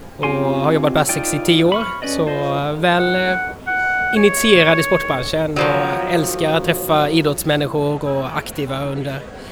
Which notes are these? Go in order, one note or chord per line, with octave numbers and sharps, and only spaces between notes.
C4 F4 G4 G#5 C6
D#4 F4 D5 G5
B5 C#6 F6
C#4 B4 D5 D#5
F4 C5 D#5
F#5
F#5
C#5
D#3 F3 F#3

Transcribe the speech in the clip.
och har jobbat på Essex i tio år. Så eh, väl eh, initierad i sportbranschen och älskar att träffa idrottsmänniskor och aktiva under